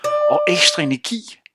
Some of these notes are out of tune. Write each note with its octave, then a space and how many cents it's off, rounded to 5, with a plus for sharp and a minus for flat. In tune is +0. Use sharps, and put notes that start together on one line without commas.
D5 +20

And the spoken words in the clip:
og ekstra energi